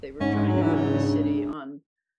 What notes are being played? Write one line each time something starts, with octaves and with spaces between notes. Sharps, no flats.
G#2 C#4
G#3 D4
F#3
G#2 E3
C#3 G#3
D4
D4